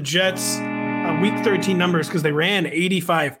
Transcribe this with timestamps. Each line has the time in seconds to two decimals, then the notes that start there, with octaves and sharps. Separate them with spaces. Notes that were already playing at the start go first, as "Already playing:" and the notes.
0.22 B2 G#3 D4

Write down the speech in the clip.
Jets uh, week 13 numbers because they ran 85